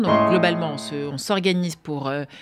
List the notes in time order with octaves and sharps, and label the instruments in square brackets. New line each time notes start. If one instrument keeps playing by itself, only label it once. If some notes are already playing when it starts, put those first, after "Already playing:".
[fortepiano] A2 G#3 D#5 C6 C#6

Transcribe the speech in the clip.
Donc, globalement, on s'organise pour, euh,